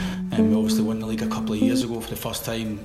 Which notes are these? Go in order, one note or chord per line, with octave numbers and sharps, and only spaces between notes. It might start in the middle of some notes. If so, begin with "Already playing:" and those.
Already playing: F#3
A3
C4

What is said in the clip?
and we obviously won the league a couple of years ago for the first time